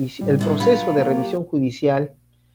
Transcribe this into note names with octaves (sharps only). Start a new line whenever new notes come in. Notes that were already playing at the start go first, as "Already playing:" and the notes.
A2 G3
G2 C3 G#3
F#3 F4 B5
A#3
G4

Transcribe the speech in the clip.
el proceso de revisión judicial